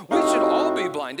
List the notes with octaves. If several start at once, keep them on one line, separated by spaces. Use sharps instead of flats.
A2 C4 D#4 F#4 G4 D#5 F5